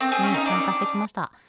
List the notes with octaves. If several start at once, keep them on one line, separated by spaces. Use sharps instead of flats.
C4
G#4
C#4
D#4
D4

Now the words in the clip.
に参加してきました。